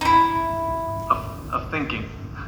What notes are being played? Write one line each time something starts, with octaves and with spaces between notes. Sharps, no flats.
D#4 E4